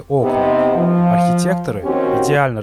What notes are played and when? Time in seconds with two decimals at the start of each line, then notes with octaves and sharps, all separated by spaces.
0.22 C3 B3 C4 D#4 G4
0.75 F3
1.84 D#2 C4 C#4 F#4 G4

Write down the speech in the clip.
окна. Архитекторы идеально